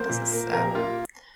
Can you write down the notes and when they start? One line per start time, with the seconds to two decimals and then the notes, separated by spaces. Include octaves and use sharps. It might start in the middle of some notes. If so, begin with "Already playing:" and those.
Already playing: A#3 C5
0.09 A#2
0.32 A#3
0.53 A#2 A#4
0.65 G4
0.75 A#3 F4